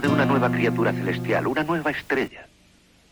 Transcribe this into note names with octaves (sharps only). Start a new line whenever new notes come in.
B2 F3